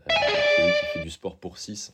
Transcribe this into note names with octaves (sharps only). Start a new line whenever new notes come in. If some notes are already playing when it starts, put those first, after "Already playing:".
E5
G#5
D5
G#4
D5